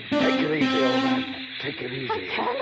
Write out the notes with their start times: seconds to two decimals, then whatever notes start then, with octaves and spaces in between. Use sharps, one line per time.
0.12 D4
0.21 C4
0.61 C4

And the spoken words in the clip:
Take it easy, old man. Take it easy. I can't.